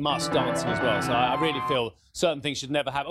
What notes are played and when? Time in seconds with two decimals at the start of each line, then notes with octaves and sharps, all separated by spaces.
0.09 E3 D5
0.21 D3
0.31 C3 E3 B4
0.39 C5
0.48 D5
0.57 E5
0.67 D3 F#3 F#5
0.81 C3 E3
0.95 D3
1.03 C3
1.10 B2 D3
1.24 A5
1.34 C6
1.43 D6
1.52 B2 C6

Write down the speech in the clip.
Musk dancing as well. So I, I really feel certain things should never happen.